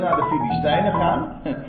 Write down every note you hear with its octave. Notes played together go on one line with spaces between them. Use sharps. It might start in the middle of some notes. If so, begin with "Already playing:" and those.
C#6
B5
A#5
G#5
E1 F#5
G#5
E2 B5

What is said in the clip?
naar de Filistijnen gaan.